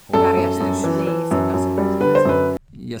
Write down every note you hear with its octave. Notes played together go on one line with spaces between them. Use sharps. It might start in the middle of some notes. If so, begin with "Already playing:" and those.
F#2 A4
F#2
F#2
E3
E3
F#2
F#2
G3
D3 B4
C5
F#2 B4